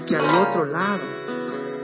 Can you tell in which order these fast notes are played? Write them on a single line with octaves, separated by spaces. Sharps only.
C#4 C4 G3 A#3